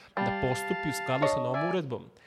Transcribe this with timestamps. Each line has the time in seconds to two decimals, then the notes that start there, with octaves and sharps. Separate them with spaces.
0.17 G3 F5 A5
1.22 D4 C#5 D#5
1.54 D5 E5 G#5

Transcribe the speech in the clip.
da postupi u skladu sa novom uredbom.